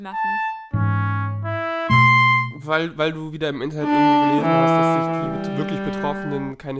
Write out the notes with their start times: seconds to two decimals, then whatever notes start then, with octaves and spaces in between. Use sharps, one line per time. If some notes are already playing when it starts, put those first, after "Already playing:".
0.13 A5
0.73 G#2 E3 C#4
1.45 E4
1.90 B2 A3 C6
3.84 D4
4.42 E3
5.27 G3